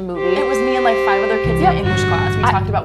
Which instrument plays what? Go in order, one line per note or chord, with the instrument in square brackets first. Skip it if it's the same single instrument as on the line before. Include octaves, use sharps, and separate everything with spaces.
[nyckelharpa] G4 C5
[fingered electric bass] C2 E3
[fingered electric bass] A1 G2 D3 [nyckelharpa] F#4